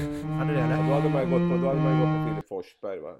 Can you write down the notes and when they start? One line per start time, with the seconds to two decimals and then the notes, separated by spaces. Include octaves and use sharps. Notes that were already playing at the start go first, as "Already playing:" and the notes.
Already playing: D3
0.27 D#3
1.25 F3
1.74 D#3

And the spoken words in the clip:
hade det eller? Ja, då hade man ju gått på, då hade man gått på Filip Forsberg va?